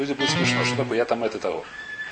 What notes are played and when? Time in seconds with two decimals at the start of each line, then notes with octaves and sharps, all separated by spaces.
0.20 D4
0.28 D#3
0.36 F3
0.44 B2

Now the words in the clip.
Люди будут смешно. Что такое? Я там это того.